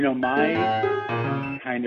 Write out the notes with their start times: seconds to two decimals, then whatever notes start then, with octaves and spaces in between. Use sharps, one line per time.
0.23 G6
0.37 A3
0.55 A2
0.83 G#4
1.09 A#2
1.24 C#3
1.43 E7